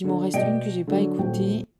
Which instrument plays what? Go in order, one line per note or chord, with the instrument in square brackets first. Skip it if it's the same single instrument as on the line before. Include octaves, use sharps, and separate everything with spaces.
[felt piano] D3
B2 D5 D#5 G5 D7
D3 F#3
D#1 F#3 G5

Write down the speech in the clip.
il m'en reste une que j'ai pas écoutée